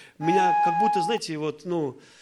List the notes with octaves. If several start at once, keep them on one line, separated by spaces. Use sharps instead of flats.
G#5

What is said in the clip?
Меня как будто, знаете, вот, ну,